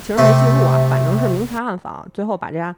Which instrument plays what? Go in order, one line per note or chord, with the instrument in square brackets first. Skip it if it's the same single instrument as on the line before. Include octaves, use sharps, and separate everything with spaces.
[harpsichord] C3 A3